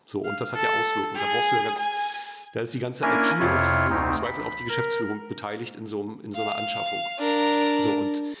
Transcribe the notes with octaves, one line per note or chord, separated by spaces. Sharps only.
F5
A4
G#4
G#5
A#3 C#4 D4 E4 A#4 G#5
F2 C3 E4 F4 C#5
D2 C4 D#4
B5
A#4
F5
D4 A#4